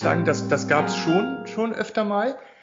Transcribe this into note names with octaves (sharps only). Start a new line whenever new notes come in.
A2 G3 C4 G4
F#3 A#3 B3 F4 G4 G#4
F5